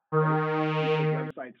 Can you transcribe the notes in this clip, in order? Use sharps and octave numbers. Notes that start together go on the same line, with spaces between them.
D#3